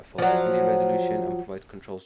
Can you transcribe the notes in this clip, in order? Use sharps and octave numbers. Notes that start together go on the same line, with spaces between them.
F3 F#3